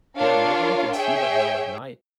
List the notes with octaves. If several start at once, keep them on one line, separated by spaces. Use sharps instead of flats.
D4 F4 A#4 C#5 F5
G#4 C#5 E5 G5